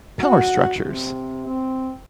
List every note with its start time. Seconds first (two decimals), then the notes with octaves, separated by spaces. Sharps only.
0.20 F#4
0.86 C3
1.46 C4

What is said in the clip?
power structures.